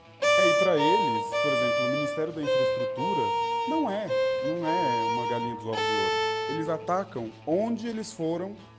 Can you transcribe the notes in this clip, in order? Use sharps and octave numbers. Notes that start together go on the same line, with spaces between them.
D5
A#4
D5
C5
A#4
C5
A#4
A4